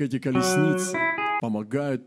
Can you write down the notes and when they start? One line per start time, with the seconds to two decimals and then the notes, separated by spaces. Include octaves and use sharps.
0.35 F#3
0.94 E4
1.18 G#4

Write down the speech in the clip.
эти колесницы, помогают